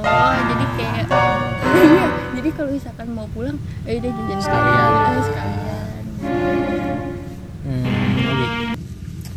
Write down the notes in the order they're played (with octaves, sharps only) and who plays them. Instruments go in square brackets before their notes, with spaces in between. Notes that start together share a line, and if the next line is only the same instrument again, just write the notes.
[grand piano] D#5 F5 A5
E2 A#2
C#5 D5 F#5 A#5
G#2 C3 F#3
E2 C3 F#3 B3 D4
[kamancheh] G4
[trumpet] D4
[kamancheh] A4
[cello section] F#3 G#3 C#4 D4 F4
[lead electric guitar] G2 G#3
A#3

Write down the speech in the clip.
Strategis, jadi kayak iya jadi kalau misalkan mau pulang eh udah jajan dulu. Sekalian aja. ya. Eh, sekalian gitu. Hmm, oke oke